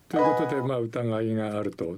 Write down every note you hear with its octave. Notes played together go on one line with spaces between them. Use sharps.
B4 D#5 F#5 G#5 B5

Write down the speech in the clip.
ということでまあ疑いがあると。